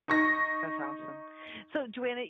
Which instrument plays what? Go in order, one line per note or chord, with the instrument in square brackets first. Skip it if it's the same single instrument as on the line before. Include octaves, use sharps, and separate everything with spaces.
[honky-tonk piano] D#4 C#6 A#6